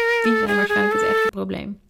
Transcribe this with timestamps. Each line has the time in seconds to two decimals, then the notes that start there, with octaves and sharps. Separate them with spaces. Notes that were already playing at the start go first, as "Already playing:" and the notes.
Already playing: A#4
0.25 A4
0.47 G#4
0.69 G#4
0.91 A4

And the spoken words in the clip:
die zijn waarschijnlijk het echte probleem.